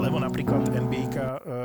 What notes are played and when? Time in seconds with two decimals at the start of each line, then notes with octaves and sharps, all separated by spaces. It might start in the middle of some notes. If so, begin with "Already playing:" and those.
Already playing: C#2 B2 F#3
0.47 C#2 B2 A3